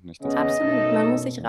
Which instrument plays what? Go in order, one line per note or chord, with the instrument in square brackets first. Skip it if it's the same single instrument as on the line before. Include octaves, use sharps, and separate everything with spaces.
[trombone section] C#3 B3 C#4 [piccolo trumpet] D#5
[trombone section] F#2 B2 [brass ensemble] A3 D#4 A4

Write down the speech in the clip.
Nicht, dass Absolut, man, man muss sich ja.